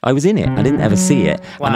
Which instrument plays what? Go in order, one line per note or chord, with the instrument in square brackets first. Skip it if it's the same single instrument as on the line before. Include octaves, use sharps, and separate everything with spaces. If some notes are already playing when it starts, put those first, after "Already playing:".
[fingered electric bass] C3
D3
D3
D3
F#3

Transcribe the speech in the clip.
I was in it. I didn't ever see it. And